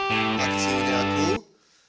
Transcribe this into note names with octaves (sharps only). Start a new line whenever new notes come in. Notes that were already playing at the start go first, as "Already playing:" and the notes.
Already playing: G4
A2
G2 A4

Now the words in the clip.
akciu nejakú.